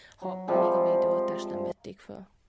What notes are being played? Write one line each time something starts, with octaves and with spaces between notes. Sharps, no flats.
F#3
C3 F3 G3 G#3